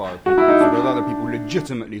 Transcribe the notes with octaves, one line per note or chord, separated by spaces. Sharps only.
F#4
E4
D#4
D4